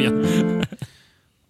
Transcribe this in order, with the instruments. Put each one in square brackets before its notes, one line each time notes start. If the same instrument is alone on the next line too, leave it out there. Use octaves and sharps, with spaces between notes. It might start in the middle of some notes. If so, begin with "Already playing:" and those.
Already playing: [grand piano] A3 A4 [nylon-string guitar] D4
[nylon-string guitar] F3